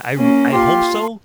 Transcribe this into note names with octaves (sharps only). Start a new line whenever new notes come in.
A#3 C#4
F4 G4 C6